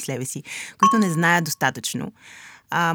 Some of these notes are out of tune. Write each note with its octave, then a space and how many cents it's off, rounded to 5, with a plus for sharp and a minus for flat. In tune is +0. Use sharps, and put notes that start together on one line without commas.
C#6 -20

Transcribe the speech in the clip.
себе си, които не знаят достатъчно, а,